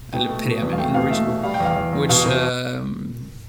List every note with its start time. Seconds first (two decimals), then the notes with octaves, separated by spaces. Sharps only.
0.13 B2 G5
0.29 A3
0.45 B2
0.62 E2
0.73 F5
0.78 A3 G5
0.95 B2 F5
1.11 A3 E5
1.27 B2
1.43 G3 F5
1.54 G5
1.60 E2 F5
1.76 E2
1.93 E2
2.09 B2 F5
2.26 B2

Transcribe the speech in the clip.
eller premie in Norwegian, which um,